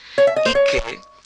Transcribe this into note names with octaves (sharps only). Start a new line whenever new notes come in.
C#5
E5
D#5
C5
C#5